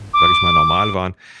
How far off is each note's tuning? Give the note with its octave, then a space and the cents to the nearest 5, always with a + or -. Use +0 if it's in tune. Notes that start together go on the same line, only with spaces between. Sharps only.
D6 +0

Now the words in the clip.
sage ich mal, normal waren,